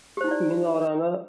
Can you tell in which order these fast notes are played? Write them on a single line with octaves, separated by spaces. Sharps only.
G4 C5 D#4 E4 D5